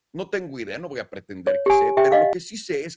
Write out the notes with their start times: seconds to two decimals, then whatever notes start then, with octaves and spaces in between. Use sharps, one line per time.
1.47 C#5
1.66 G4 G#5
1.97 G4 E5 G5
2.12 D#5 F5